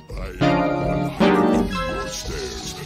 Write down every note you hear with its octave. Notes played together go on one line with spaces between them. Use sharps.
C#3 F3 D4 D#5 F5 D7
F#3 G#3 A#3 D4 D#4 G4
C5 E6 G#6